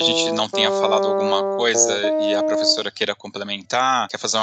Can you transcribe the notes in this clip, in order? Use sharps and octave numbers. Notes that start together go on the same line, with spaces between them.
E3
G3
A#2
D#4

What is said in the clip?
a gente não tenha falado alguma coisa e a professora queira complementar, quer fazer um